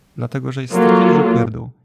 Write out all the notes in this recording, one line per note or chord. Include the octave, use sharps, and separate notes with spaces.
F#3 A#3 F4 A4